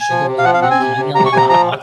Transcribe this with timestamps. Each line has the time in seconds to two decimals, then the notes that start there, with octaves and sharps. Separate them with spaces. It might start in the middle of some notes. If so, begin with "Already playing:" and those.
Already playing: G#5
0.10 F3
0.28 C3
0.39 F5
0.45 F3 F#5
0.54 F5
0.62 C4 F#5
0.71 G#5
0.80 C3
0.97 C3
1.14 C3 A#5
1.26 C#6
1.32 C3 G#5
1.38 A#5
1.49 F3 A#5